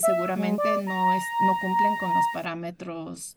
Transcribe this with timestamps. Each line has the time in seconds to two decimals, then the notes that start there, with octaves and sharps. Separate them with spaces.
0.03 E5
0.37 G#3
0.58 D5
0.87 A#5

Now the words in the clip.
seguramente no, es, no cumplen con los parámetros